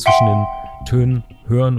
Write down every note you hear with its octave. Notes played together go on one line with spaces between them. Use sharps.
E5 F#5 G5 C6